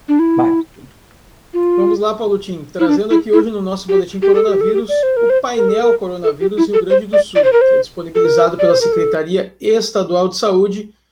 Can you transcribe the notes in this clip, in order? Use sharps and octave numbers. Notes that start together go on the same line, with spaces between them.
D4
E4
F4
E4
D4
E4
E4
G4
G4
A4
G4
A4
G4
D5
C5
A#4
C5
A#4
A4
A#4
A4
G4
E4
A4
C5
D5
D5
C5
A#4
C5
A4
A#4
D5
C5
A#4
A4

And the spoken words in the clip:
Babiton. Vamos lá, Paulotinho, trazendo aqui hoje no nosso boletim coronavírus o painel Coronavírus Rio Grande do Sul, que é disponibilizado pela Secretaria Estadual de Saúde